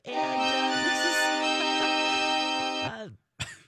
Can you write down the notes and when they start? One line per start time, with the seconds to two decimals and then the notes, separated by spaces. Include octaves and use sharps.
0.11 C4 D#4 G4
0.39 E6 G6
0.69 F#6 A6
0.98 F#6 A6
1.42 E6 G6